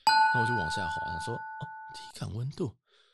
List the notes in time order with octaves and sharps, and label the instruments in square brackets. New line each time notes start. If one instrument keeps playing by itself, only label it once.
[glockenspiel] A5 F#6